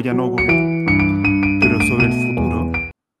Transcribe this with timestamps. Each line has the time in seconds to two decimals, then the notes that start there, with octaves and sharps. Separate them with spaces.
0.11 F#3
0.38 C#7
0.48 E3 D7
0.86 G2 C#7
0.99 D7
1.24 G2 D#7
1.43 D7
1.62 A3 D#7
1.80 D7
1.99 B2 D#7
2.37 E2
2.74 D7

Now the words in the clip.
ya no ocurrió. Pero sobre el futuro,